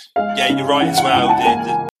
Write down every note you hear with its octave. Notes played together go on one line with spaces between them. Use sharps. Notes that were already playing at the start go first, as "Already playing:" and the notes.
G#3 F5
C#3
E3 F#5
F#5
C#2 G5
A5
A#3 G#5